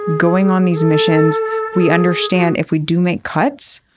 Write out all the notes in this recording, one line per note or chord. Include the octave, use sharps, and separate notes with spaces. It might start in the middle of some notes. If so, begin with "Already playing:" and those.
Already playing: G#4
G#4
A4
A4
G#4
F#4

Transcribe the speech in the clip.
going on these missions, we understand if we do make cuts,